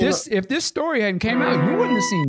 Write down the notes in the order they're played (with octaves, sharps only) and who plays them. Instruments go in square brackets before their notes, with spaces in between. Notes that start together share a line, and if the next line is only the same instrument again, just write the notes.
[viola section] E3 F3 [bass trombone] B3
[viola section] B5